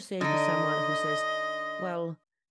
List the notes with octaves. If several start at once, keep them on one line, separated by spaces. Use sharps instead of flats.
D3 D#4 D#5